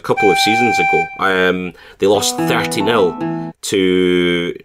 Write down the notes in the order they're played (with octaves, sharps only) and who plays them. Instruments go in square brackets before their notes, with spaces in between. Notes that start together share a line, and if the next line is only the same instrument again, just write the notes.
[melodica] G5
[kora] B3
E3
B4
A3
E5
E3